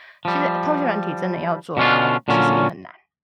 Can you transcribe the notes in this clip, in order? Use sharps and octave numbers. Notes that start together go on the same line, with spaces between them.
F3 G3
B2 D3 C#4 D4 F4
A#2 D3 F#3 C#4 F4